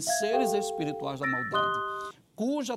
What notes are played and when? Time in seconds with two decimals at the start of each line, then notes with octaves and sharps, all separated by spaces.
0.07 E5 F5 G#6
0.33 G4 A4 F5 G5
1.23 E6 A6 A#6 D7
1.52 G4 D#5 C6 D#6 F#6 G7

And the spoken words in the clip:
Sim. seres espirituais da maldade, cuja